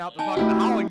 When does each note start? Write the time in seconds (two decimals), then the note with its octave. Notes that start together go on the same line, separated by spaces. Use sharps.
0.19 D#4 G#5 A5
0.37 A3 C4 E4 F#4 G4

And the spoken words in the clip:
out the fucking. The Howling